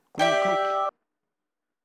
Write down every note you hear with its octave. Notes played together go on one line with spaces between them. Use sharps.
G4 D5 E5